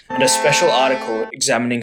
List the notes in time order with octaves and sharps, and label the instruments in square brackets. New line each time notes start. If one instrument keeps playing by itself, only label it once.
[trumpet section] A3 [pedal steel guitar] C4 G#4 [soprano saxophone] A5